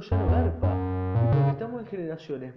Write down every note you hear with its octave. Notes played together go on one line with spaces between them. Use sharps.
F#2
E2
F#2
A#2
C#3